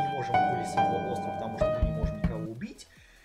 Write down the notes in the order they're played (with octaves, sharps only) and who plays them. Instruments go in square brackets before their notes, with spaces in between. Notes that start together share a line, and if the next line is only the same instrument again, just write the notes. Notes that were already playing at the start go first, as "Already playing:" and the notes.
Already playing: [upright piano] G5
F#5
G5
[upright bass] D3 [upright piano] D#5
[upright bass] D#3
D#3
E3